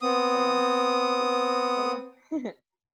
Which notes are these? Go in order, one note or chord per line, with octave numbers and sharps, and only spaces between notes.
B3 C4 D#6